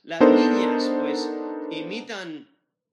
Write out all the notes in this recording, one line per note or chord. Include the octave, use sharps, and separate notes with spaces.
B3 D4 D#4 A4 A#4 C5